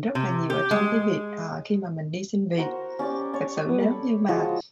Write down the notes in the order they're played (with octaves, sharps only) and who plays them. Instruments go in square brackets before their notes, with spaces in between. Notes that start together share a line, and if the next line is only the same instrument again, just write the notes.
[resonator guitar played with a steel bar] C3
G4
G#3
[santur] F#4 A#4 C5
C#4 G4 D5 D6
C#5 D5 A5
A4 B5
F3 G#3 F4 F#4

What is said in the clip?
rất là nhiều ở trong cái việc uh, khi mà mình đi xin việc thật sự ừ. nếu như mà